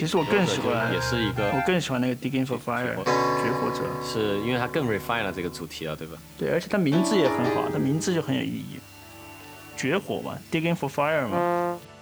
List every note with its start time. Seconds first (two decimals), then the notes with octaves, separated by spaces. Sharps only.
0.17 B1 A#5
0.50 G#2
0.80 A#4 C5 G#5
1.36 F5 G5 A5
3.06 B2 D3 B3 C#4
6.92 C#4 D4 E4
7.24 G#4 A#4 D5
7.44 D#4 G4 G#4
11.32 F3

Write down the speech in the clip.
其实我更喜欢也是一个我，更喜欢那个 Digging for Fire 活 绝活者，是因为它更 refine 了这个主题了，对吧？对，而且它名字也很好，它名字就很有意义。绝活嘛，Digging for Fire 嘛